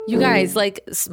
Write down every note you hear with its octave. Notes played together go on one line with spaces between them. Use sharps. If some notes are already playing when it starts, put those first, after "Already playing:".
Already playing: A4
C#3 F#3 A3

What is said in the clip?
You guys, like,